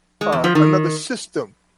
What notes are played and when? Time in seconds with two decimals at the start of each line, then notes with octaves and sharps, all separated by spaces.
0.21 G#3
0.32 E2
0.44 F3
0.55 D#3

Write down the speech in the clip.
uh, another system,